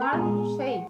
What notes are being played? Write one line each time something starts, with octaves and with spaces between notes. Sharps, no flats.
A#5
A#2 G#3 B3 G#4 G#5
F#5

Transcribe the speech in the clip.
onlar şey